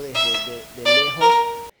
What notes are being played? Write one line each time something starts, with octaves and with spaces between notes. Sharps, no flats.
E5
D5
A#4